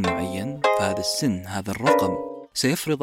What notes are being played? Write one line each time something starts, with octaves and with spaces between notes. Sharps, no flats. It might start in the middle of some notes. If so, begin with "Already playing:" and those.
A3 C4
G#4 C5 D#5
C#3 D4 A#4 B4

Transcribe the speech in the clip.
معين فهذا السن هذا الرقم سيفرض